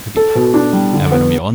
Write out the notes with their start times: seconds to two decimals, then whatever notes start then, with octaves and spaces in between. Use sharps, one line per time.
0.16 A4
0.35 B2
0.54 D4
0.73 G3
0.93 D3
1.12 B3